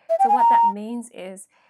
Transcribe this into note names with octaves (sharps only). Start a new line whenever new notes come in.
E5
G5
G#5
A#5